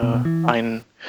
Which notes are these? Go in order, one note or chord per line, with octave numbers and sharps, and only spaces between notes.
B2
B2
E3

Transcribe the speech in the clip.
ein